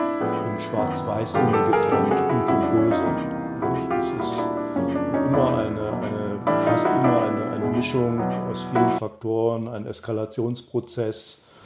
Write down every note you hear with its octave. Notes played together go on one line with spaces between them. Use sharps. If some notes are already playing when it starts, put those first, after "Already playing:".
Already playing: D4 E4
A2 F3 G#3 B3
F#2 D#3 F#3 B3
G2 D3 F3 G#3 B3 F4 G4
G4 A4
G#4 A#4
F2 C#3 F#3 B3 G4 A4
F#4 G#4
E4 F#4
F2 C#3 F#3 E4 F#4
D4
C#4
D#4 F4
C#2 C3 E3 G3 A#3
D2 C3 F3 G#3 E4 F#4
F4 G4
A#2 G3 A#3 E4 F#4
D4 E4
D4
F#2 C#3 F3 A#3 C#4
D4
C#4 D#4
E2 B2 G#3 B3 D4 E4
B2 F#3 A#3
A2 E3 G3 D4 E4
D#4 F4
E4 F#4
B2 G3 B3 D4 E4
E2 B2 G#3
B2 F#3 B3
B2 F#3 A#3 E4 F#4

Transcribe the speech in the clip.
im Schwarz-Weiß-Sinne getrennt Gut und Böse. Nicht? Es ist immer eine, eine, fast immer eine, eine Mischung aus vielen Faktoren, ein Eskalationsprozess,